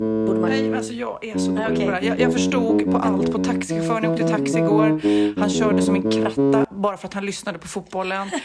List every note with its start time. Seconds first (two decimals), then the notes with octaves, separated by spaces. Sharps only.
0.01 A2
1.35 F#2
1.68 E2
2.01 F#2
2.19 E2
2.36 F#2
2.52 F#2
2.69 G#2
2.86 F#2
3.03 F#2
3.19 E2
3.36 F#2
3.70 E3
4.03 E3
4.20 E3
4.37 C#3
4.53 E3
4.70 D#3
5.03 G#2
5.37 F#2
5.54 E2
5.70 F#2
5.87 F#2
6.04 A2
6.37 C#3